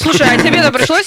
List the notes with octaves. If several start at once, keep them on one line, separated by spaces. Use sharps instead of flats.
B2 A#3 D#4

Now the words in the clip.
Слушай, а тебе-то пришлось